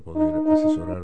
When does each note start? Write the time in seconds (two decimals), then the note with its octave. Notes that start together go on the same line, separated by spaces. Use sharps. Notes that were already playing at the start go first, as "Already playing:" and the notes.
0.16 D#4
0.46 D#4